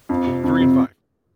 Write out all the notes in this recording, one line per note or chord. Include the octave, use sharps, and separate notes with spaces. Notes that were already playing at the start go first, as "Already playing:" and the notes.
F2
C3
F2
C3